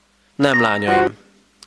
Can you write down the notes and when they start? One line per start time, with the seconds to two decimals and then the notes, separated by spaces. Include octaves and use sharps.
0.54 A#5
0.86 F3 F#4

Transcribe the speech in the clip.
Nem, lányaim.